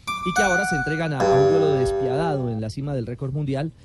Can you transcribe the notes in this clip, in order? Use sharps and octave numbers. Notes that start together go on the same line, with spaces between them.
D6
F#5
G2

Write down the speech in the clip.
y que ahora se entregan a, un duelo despiadado en la cima del récord mundial,